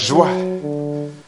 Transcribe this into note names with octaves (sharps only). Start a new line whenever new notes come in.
F#3
D3